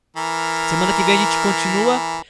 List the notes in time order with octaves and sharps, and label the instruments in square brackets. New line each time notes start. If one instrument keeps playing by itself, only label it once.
[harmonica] E3 A#4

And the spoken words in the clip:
Semana que vem a gente continua